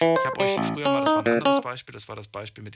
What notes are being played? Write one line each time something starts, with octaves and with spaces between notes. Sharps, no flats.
E3
C5
G3
A1
C#4
D#4
A#2
C#4